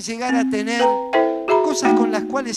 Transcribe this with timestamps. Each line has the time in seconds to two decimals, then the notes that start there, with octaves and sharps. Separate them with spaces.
0.29 C4
0.79 B4 G5 A#5
1.13 E4 A4 C5 E5 G5
1.48 F#4 G#4 E5 A#5 B5
1.85 A3 A#3 D#4 F#4 G5